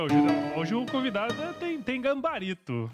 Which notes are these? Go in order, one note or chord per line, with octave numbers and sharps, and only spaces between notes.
D3
E4
D#5
D#5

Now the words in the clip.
Hoje, hoje o convidado tem, tem gambarito.